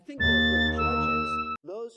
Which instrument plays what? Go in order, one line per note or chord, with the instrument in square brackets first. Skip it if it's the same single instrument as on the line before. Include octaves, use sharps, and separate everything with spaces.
[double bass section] D#2 [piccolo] A6
[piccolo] E6